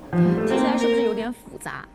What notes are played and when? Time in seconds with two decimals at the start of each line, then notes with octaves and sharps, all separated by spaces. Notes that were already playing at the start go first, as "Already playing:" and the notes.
0.13 F3
0.25 G3
0.38 A3
0.50 A#3 C4
0.80 A#4